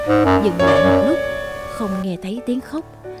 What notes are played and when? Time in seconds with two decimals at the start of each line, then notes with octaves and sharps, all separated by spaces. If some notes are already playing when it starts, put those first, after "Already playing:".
Already playing: D5
0.08 G#2
0.25 F#2
0.59 F#2 C#5
0.67 D5
0.76 C#5
0.82 F#2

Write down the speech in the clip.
Dừng lại một lúc, không nghe thấy tiếng khóc,